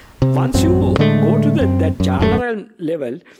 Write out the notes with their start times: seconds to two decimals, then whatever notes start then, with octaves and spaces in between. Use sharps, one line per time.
0.22 C3
0.54 A1 F#2 F#3 C4
0.98 A2 D3 G#3 A3
1.59 F#2 C4
2.00 F#2
2.19 D#1 F#2 F3 A3